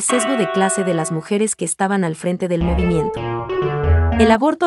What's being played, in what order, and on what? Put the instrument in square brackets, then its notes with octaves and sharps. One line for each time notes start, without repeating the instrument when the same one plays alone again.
[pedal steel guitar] F#4 G4 E5 C#6
[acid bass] C#2
A4
A#2
F#4
D3
E2
A#3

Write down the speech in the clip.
sesgo de clase de las mujeres que estaban al frente del movimiento. El aborto